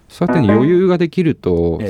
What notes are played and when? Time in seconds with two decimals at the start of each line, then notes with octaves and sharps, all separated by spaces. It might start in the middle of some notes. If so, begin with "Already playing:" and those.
0.28 B2
0.49 G#3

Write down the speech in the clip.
そうやって余裕ができると、ええ。